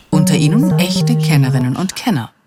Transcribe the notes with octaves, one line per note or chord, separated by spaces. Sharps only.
F#3
D#3
F#3
D#3
F#3
F#3
D#3
C#3